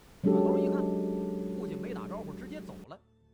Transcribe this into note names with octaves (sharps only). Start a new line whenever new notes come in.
F#3 G#3 C#4 D4 G4 A4